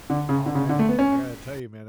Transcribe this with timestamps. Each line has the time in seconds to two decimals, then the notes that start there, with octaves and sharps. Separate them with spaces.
0.10 D3
0.29 C#3
0.46 D3
0.55 C#3
0.69 D3
0.79 A3
0.89 B3
0.99 C#4